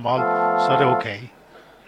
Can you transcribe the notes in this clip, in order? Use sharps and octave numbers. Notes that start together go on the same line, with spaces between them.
F3 A3 B3 F4 A4 F5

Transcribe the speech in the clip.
mål så är det okej.